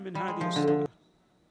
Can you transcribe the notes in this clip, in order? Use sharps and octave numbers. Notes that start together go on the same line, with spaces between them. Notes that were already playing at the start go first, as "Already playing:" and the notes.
G3
G#3
F3
D3
D3